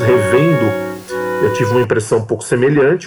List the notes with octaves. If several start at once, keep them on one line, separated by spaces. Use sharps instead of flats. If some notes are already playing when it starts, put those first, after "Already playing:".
Already playing: G#2 F#3 C#4 F#4 C#5
G#2 F#3 C#4 F#4
G#2 F#3 C#4 F#4 B4